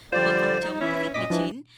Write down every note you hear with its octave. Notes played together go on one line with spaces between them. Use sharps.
D3 F3 G3 F4 C5 D5
D#4
E3 C#4 E4 E5
F#2 A#2 D#5 D6 B6
E3 F3 D4 E4